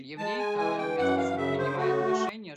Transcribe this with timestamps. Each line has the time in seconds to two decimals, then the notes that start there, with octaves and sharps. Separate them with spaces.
0.18 G#3 A5
0.39 G#5
0.58 E3 G#5
0.78 G5
0.98 F#2 F#5
1.18 F5
1.37 C#3 E5
1.58 C5
1.77 A3 F#4